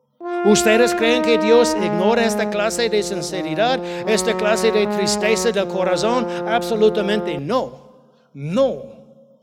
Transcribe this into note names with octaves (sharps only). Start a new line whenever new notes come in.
F4
D#4
G#3
G#3
F3
D#3
F3
F#3
G#3
F#3
F3
F3